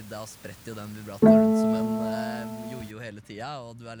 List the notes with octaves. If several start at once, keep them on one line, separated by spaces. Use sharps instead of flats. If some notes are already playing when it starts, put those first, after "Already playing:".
A3 E5